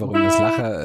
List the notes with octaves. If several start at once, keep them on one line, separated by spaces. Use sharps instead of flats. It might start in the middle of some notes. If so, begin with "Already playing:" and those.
E4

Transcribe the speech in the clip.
warum das Lacher,